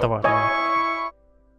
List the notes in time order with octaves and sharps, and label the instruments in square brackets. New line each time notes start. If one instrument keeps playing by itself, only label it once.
[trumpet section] E4 C#6 [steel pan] C#5 D#5 G#5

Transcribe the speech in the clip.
товар, да.